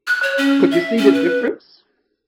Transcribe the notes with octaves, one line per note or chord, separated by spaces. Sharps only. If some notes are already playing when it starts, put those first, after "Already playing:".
F#6
C#5
C#4
E5
C#4
B4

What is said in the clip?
Could you see the difference?